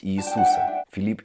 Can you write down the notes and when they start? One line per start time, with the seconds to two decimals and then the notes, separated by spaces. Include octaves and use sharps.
0.17 D4 A5
0.27 G5
0.37 F#5
0.44 D4 E5 G5
0.67 D4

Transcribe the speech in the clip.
Иисуса». Филипп